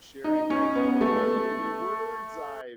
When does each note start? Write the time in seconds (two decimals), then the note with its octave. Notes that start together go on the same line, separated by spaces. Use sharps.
0.24 D#4
0.50 C#4
0.75 B3
1.01 A3